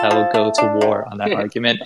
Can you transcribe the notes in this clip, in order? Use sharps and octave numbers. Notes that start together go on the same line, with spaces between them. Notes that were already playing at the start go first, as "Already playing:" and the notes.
Already playing: F4 A4
F3
A3
D4
C3